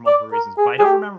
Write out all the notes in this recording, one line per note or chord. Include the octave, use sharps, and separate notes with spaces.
D5
A#4
G#4
G#4
G4